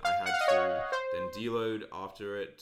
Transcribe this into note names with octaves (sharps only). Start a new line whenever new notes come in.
F5
F#5
F5
D#5
C#5
C5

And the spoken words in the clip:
I had to then deload after it.